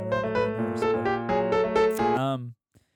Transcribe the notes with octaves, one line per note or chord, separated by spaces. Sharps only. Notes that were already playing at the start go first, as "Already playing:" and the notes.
Already playing: F#3
C5
A3
B4
A#2
A4
A#2
G4
F#3 G#4
A4
A3
A4
A#2 G#4